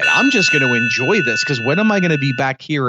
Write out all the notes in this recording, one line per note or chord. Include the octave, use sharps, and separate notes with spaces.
F#6 A6 E7 F7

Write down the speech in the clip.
I'm just going to enjoy this because when am I going to be back here